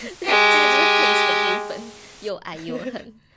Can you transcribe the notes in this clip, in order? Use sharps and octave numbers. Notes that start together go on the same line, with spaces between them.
G#3 G4